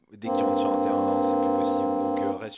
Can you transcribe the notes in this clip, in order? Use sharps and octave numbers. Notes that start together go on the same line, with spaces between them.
G2 A#3 C4